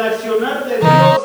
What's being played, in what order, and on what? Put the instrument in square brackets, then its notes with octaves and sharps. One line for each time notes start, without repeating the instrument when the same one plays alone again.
[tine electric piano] C#3 E3 [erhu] D#4